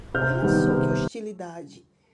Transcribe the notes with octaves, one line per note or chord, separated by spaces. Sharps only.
C3 F6 G6
D#3 G3 B3
C3